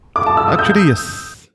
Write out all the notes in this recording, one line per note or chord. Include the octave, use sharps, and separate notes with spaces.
D6
A5
E6
D#6
G6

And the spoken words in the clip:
Actually, yes.